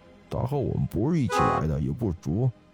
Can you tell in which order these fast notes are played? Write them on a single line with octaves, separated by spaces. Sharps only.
B4 G#4 C4 F#4